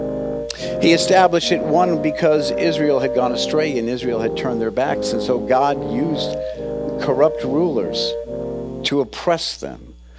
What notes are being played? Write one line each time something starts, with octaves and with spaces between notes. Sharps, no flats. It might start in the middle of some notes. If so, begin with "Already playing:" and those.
Already playing: C3 D#3 G#3 C4 A#4 D5
D2 C3 F3 A#3 C5 D#5
G#2 G3 A#3 C5 D#5
G#2 G3 C4 A#4 D5
A#2 G3 C4
F2 D#3 G#3 G4 A#4
G#2 G3 C4 G#4 C5
G#4 C5
G2 D3 G3 A#3
C5 D#5
C3 D#3 G#3 C4 A#4 D5
G#2 F3 A#3
A#4 D5
C3 F3 A#3 A#4 D5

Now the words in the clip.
He established it, one, because Israel had gone astray and Israel had turned their backs, and so God used corrupt rulers to oppress them,